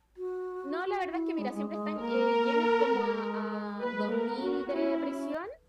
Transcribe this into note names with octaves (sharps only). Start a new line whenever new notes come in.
F#4
E4
G#3
G#3
G#3
A#3 A#4
G#3
A#3 B4
G#3
A#3 A#4
B3
F#4
C#4 E4